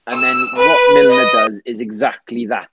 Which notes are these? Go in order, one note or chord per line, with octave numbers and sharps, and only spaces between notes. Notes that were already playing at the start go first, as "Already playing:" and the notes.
E6
B4
D#5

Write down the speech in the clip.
And then what Milner does is exactly that.